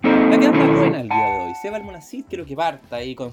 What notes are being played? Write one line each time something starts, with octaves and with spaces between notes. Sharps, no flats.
A#3 C4 D#4 A4 C5 D#5
B2 D#3 F#3 C#4 E4 A4
F#5 A5